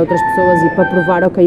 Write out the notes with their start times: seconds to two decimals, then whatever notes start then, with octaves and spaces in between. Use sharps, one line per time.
0.08 A#5
0.13 A5
0.80 G5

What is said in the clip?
outras pessoas e para provar, ok,